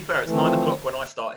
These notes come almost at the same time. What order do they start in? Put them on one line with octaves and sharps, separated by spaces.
E3 A3 C4 F3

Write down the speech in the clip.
fair, it's nine o'clock when I start